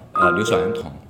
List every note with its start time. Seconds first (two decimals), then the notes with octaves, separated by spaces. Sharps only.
0.16 D#6
0.22 F4 C6 F6
0.48 A#4